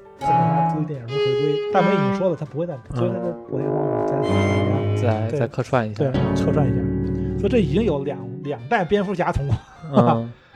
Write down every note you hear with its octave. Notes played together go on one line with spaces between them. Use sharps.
D3 E3 C#4
G#4
G3
A#2
G#1
G2 C6
G#2
C2 G#2 C#3 F#3 A3 C#4